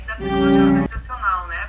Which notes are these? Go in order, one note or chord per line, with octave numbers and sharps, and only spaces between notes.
F2 C#3 G3 C#4 G4